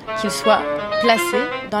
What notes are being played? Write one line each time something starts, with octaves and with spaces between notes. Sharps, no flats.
A3
C#3
C#5
D3
G#3
D#5
C5
F4
B3
C4